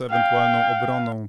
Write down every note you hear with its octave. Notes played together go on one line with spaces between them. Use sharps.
F5 G5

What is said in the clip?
ewentualną obroną